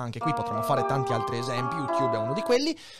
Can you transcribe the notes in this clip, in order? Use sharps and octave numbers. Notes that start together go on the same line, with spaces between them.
A#3
E5
G4
C6
C#4
E4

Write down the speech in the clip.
anche qui potremmo fare tanti altri esempi, YouTube è uno di quelli,